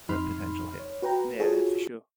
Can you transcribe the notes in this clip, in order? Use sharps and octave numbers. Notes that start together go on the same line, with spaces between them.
F2 D#4 B5 C6 F6
C#5
F#4 B4 G5 A#5
F4 F#4 G#4 A4 C#5